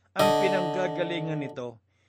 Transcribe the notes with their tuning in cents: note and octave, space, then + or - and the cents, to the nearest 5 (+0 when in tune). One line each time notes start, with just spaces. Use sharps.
D3 -5 D#5 +0